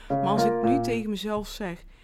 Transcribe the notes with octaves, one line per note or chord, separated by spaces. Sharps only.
C#3
A#3 F4 A#4
A#2